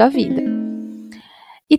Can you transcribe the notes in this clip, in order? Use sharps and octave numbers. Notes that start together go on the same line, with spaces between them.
E4
C#4
C4
D#4
A3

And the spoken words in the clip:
a vida. E